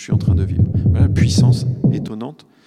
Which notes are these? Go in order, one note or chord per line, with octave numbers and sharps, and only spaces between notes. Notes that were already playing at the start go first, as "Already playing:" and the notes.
G2
F2
G2
F2
G2
F2
F2
G2
G#2
B2
C3